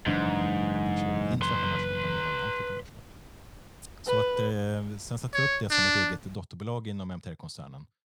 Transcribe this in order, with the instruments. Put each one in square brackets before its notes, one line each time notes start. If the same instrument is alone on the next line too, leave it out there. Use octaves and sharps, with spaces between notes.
[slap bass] F#1 E3 D4 [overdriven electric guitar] G#2
[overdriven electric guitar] B4 C6
[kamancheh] B4
[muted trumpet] C#5
D4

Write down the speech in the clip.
Så eh, kanske intraprenörskap då, mer än entreprenörskap. Så att eh, sen satte vi upp det som ett eget dotterbolag inom MTR-koncernen.